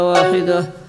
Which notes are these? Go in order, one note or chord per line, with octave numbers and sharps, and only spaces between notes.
F#4 C#5 F#5